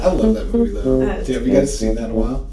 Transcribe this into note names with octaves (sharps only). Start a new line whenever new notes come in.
A3
A#3
C3
G2
A2
A2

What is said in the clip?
I love that movie though. That is Have you guys seen that in a while?